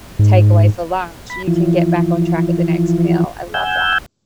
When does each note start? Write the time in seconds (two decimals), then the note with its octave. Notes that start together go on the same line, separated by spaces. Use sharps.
0.19 G#2
1.30 B5
1.48 E3 F3
3.54 F#5 G#5 E6 G6